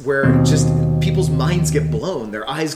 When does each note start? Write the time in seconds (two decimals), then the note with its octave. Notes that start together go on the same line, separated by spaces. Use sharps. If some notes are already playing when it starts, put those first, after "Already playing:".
0.23 D#2 B2 C4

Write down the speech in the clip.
where just people's minds get blown, their eyes